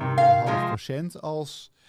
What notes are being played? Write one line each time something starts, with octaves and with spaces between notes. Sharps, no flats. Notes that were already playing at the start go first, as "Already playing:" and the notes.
Already playing: C3 D#3
F5
C3 F3 G#3